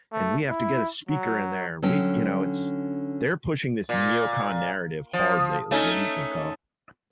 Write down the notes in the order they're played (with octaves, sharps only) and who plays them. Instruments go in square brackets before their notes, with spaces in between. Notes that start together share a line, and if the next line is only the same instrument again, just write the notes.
[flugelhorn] A3
E4
F#3
[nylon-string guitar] D3 F#3 C#4 G5
[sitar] A#2
F3
A3 C#4 D#4